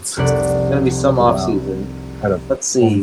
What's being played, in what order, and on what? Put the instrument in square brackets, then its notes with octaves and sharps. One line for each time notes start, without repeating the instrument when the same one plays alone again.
[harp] F1 C2 C3 D5 F#5